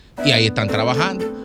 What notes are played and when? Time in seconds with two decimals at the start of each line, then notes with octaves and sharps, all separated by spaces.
0.18 B3 D4 E5
0.61 D4
0.68 A3 C4 C5
0.94 A4
1.20 A4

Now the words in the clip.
y ahí están trabajando.